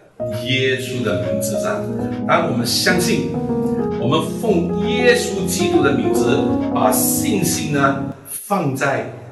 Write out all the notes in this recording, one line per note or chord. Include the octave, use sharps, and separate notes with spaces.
A#2 D#5
A#2
F#3
F#3
A#2 D#5
C#5
G#3
C#5
F3 D#5
G#4
A#2 G#4
A#3
G#2 B3
G#3
D#3
G#2
D#2 A#3
F3
C#3 B3
A#3
G#3
B3
F2 G#4
G#3
F3
F2
F2 G#4
G#4
G#3
F#4
F3
F2
G#2 F4
F#4
G#2
F#4
F#3 F4
A#3
B3
F#3 C#4
B3
G#2 C#4
D#4
F#3 B3
B3
D#3
G#2
F2
G#3
C#3 C#4